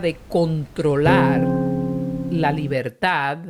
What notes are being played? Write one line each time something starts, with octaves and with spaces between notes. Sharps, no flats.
C#3 F3 C4 C5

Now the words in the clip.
de controlar la libertad